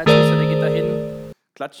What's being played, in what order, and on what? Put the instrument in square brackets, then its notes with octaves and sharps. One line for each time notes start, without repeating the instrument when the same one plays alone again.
[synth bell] D#3 A3 G#4 A#4 C5 D5